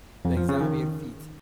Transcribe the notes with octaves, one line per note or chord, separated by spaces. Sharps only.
F2
F3
C#3
D#3